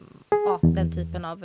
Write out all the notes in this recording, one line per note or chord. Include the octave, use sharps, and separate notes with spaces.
G#4
E2